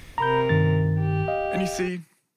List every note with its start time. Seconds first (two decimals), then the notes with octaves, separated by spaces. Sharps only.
0.18 C3 A#4 A#5 B5 G6
0.49 G2 D#3 A6
0.98 G4
1.28 D#5 F5